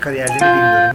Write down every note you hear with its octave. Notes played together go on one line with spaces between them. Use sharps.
G#5
F4 G6